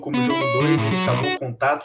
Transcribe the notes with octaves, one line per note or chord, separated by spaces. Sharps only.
B3
E4
C#5
D3
A2
F#3
B1
F#4